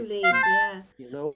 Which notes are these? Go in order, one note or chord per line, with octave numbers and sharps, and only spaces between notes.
F5
C5
A5